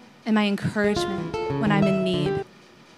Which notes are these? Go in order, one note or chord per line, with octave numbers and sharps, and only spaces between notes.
G#3
F4
E3
A4
C#3
D#3
E5
D3
G4